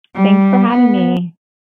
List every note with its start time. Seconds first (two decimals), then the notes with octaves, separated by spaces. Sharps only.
0.15 G3
0.70 B3